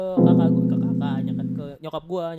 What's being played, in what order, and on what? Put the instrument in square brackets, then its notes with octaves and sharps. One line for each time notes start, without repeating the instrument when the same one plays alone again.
[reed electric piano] B2 D#3 F3 G#3 B3 C4